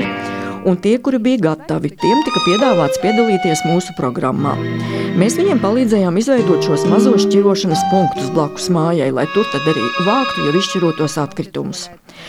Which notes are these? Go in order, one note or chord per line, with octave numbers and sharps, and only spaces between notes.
G2 A#2 A#3
A#5
D#6
C5
F#5
F#5
A#2 E3 G3 E4 C6 A#6
D#3 G4 A#4 E5
G#3 D#4
F#2 G5
G2 F#4 D#5
C#5 D#6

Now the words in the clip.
ir, un tie, kuri bija gatavi, tiem tika piedāvāts piedalīties mūsu programmā. Mēs viņiem palīdzējām izveidot šos mazos šķirošanas punktus blakus mājai, lai tur tad arī vāktu jau izšķirotos atkritumus.